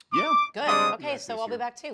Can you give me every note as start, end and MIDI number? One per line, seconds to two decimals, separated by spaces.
0.13 0.45 86
0.65 0.88 55
0.65 0.88 56
0.65 0.88 60
0.65 0.88 62
0.65 0.88 74
0.65 0.88 87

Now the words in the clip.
Yeah. Good. I'll okay, so I'll be back too.